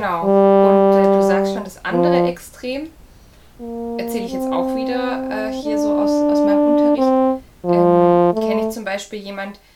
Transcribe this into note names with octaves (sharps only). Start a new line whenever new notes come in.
G3
F3
A#3
C4
D4
C4
F3
A3